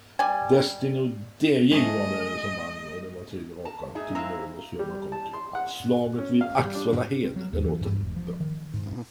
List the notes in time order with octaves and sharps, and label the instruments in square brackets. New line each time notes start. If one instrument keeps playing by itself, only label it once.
[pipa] G3 G#5
[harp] G#3 A3 [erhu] D#5
[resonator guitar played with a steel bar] A5 A#5
[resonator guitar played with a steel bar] A3 G#4 [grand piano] D#4
[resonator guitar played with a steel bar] G#3 C4 E4 [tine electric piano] F5 A#5
[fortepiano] G3
A5
C6
F#5
C#4
F5
G3
D4
[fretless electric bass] C4
F#3
D#2
E3
G2
E1
F3
D#3
G#2